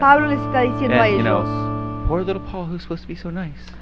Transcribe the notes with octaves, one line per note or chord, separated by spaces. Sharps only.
A2 D4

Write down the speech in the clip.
Pablo les está diciendo a And, you know, ellos. poor little Paul who's supposed to be so nice.